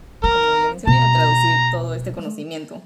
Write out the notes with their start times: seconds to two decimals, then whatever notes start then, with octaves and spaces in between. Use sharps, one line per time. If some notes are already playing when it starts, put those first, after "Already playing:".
0.24 C4 A#4
0.87 B2 A#5